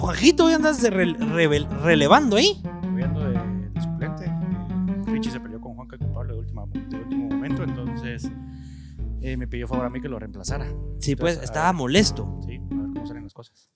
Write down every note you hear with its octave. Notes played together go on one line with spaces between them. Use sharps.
B1 B2
D4
C#4
B3
A#3
A#3
A3
G#3
F1 E2 B2
G#3
A3
G#3
G3
F3
F#3
A1 G#2 E3
F#3
F3
F#3
E3
D#3
E3
F#3
A1 G#2 F3
F#3
G3
A3
A#3
G1 G2 D3
C4
C4
C#4
C#4
D2 C3 C4
C4
A#3
C4
A#1 A2
B3
G1 F2 D3
F#1 F2 C#3
C#4
D4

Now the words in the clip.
Juanjito, hoy andas de relevando ahí. Hoy ando de, suplente. Eh, Richie se peleó con Juanca y con Pablo de, última, de último momento, entonces eh, me pidió favor a mí que lo reemplazara. Sí, pues estaba molesto. Sí, a ver cómo salen las cosas.